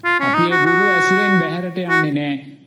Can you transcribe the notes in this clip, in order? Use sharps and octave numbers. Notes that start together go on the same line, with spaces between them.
F4
C#4
D#4
F#4
F#4
F#4